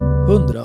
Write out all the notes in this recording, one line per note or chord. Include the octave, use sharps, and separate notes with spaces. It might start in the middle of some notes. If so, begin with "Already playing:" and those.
Already playing: D2 C#3 G3 B3 B4 D5